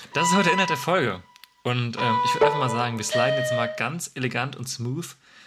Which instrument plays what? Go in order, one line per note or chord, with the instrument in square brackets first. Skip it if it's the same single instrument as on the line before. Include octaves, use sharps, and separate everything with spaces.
[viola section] B5
[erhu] B4
[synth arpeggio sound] A4 D5 A5
[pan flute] D#5